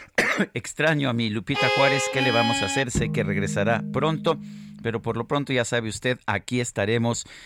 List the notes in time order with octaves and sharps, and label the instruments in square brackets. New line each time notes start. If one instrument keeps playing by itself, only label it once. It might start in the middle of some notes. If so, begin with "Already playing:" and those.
[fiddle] G#4 C5
C#4 G#5
[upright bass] D#3 G#3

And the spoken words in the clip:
extraño a mi Lupita Juárez. ¿Qué le vamos a hacer? Sé que regresará pronto, pero por lo pronto ya sabe usted, aquí estaremos